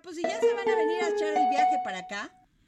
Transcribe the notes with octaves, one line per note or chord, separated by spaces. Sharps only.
E5
A#4
A4
G#4
F#5
F#5